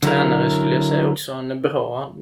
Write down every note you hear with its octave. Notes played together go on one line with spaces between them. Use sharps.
D3 F#3 E4 A#4